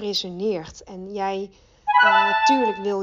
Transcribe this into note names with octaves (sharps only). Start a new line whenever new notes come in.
G#5
B5
F#6
E5
A5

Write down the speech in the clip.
resoneert en jij uh, natuurlijk wil